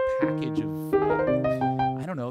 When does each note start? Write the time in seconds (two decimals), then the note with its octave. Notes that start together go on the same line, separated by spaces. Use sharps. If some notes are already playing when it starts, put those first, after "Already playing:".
Already playing: C5
0.22 D#3
0.57 D#3
0.92 D#3 G4
1.02 G#4
1.10 A#4
1.19 C5
1.27 C3 D5
1.44 D#5
1.61 C3 G5
1.79 G5